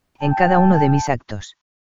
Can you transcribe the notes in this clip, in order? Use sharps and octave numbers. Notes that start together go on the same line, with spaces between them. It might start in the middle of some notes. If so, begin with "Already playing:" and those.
G5 A5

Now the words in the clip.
en cada uno de mis actos.